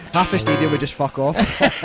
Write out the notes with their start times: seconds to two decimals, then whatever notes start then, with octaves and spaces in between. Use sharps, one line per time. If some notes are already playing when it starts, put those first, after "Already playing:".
0.15 D#3 F3
0.34 A2
0.47 F3 F#4 B4 C#5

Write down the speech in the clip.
Half the stadium would just fuck off.